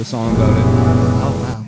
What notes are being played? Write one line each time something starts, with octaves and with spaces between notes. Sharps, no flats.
F1 F#2 A#2 E3 G#3 B3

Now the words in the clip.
a song about it. Oh wow.